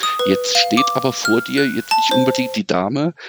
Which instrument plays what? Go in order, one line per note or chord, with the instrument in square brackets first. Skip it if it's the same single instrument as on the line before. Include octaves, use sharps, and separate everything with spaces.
[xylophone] D#6
B4
F5
D6
F6
F#6
A5
C5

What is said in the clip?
Jetzt steht aber vor dir jetzt nicht unbedingt die Dame,